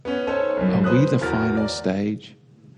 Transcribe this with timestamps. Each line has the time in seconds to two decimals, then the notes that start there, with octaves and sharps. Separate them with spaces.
0.05 B3 C#4
0.27 C#4 D#4 A4 C5 C#5
0.57 C2 F#2
0.84 B4 C5 D#6 F#6
1.21 E2 B3 F#4 A#4 F6 A6
1.57 D5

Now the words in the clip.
Are we the final stage?